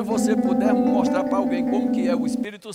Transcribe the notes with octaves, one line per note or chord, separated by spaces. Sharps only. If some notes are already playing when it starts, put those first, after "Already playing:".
Already playing: G#3 A#3
C4
A3 B3
B3
A#3 C4
B3 C#4
C4 D4
C4 D4
B3 C#4
A#3 C4
B3 C#4
A3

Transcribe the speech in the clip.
e você pudermos mostrar para alguém como que é o Espírito